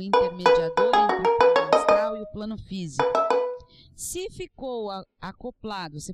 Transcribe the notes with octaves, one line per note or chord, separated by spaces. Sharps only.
B4
B4
B4
G#4
F#4
A#4
B4
C#5
D#5
D#5
B4
E5
B4